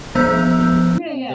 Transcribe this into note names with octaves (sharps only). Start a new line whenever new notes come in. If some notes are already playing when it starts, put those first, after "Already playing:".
F3 B3 C5 E6 G6